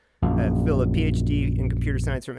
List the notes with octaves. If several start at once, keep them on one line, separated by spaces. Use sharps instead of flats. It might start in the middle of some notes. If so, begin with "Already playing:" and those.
A#1 F#2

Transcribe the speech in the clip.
Uh, Phil, a PhD in computer science from